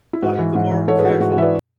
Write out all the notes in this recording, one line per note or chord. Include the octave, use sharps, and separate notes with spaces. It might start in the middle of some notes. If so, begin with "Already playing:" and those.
E4
G#2 F#4
E3
G#2
E3
G#2 A4 C#5
G#4 B4
E3 F#4
E4
G#2 F#4
F#4
E3 E5
B4 D5